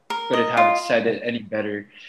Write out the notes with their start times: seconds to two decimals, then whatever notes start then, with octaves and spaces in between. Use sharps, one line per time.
0.10 A#4
0.33 D#5
0.57 F4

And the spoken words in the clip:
couldn't have said it any better.